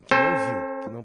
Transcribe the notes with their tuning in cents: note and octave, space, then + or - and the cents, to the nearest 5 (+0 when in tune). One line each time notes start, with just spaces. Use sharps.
C4 +45 A4 +0 C5 +0